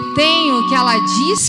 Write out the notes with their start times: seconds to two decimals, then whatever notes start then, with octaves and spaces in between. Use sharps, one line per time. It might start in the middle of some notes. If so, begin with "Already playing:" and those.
Already playing: B3 F#4 C#6
0.14 D6
0.25 D4 C#6
0.47 C#6
0.58 F#3
0.70 C#6
0.93 D4 C#6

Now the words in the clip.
tenho o que ela diz